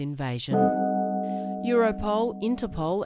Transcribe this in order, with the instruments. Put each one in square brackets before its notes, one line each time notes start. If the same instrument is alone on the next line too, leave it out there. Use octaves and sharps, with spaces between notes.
[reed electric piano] G3 C4 D#4 A4 D#5 F#5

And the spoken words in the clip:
invasion. Europol, Interpol,